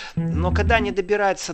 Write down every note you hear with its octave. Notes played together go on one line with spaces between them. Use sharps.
E3
E2
E2
C#2
B3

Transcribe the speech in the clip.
Но когда они добираются